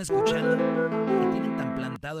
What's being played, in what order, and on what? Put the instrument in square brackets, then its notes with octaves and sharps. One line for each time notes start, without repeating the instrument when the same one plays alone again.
[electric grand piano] E3 [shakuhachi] G4
[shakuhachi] A4
[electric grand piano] A3 [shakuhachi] B4
[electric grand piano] C4 [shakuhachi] B4
[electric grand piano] E3 [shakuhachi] C5
[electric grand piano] E3 [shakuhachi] B4
[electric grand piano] A3 [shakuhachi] A4
[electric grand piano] C4 [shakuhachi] G4
[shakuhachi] F#4
[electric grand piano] E4